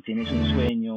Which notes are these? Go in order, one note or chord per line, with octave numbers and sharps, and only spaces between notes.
E2 D3 A3 D5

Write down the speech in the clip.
tienes un sueño,